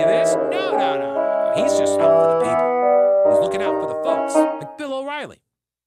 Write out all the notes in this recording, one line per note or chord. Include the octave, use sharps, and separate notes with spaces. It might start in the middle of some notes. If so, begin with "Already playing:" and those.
Already playing: D#2 E3
C#3 E4
G#4
C#4 G4
G#3 E4
G2
E3
B3
G3
G2 D#4
D#3 D#4
C#4 E4
D#4